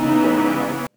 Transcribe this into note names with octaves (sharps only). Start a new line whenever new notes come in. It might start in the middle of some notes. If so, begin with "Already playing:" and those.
Already playing: C#3 E3 B3 D#4